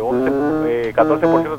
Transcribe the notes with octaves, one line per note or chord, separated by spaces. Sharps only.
B2
C3
C#3
D3
D#3
D#3
E3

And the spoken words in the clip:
11, eh, 14%